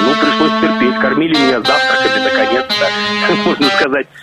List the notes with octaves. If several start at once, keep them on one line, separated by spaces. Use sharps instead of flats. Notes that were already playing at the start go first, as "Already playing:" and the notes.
Already playing: A3
A#3
C4
G#3
G3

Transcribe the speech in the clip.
Ну, пришлось терпеть. Кормили меня завтраками, наконец-то. Можно сказать,